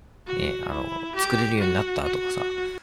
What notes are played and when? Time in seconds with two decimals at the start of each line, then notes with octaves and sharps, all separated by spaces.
0.27 F#4
0.71 E4
1.16 G4
1.59 F#4
2.04 F#4